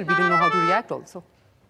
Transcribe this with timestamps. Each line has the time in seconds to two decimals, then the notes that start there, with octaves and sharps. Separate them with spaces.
0.08 G4
0.19 G4
0.29 E5
0.40 D5
0.50 A4